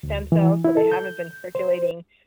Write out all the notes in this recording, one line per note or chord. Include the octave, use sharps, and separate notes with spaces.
D2
E3
E4
A4
G6
C5